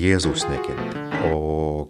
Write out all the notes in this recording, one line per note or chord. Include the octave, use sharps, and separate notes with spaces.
D#3 E3
F4 G#4 G5
F4 F#4 G#4
B2 F3 A3
D3
A1 D#2 D3 D#3 C#4 B6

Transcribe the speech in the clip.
Jėzaus nekenti. O